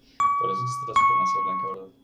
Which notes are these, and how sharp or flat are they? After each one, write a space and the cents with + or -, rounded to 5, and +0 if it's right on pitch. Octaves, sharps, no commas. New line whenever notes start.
C#6 +45
C#6 -10